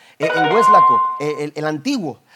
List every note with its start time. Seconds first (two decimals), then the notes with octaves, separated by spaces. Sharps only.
0.23 D#5
0.30 B4
0.37 F#5
0.44 A#4
0.51 C6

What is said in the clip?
eh, en Hueslaco, el, el, antiguo.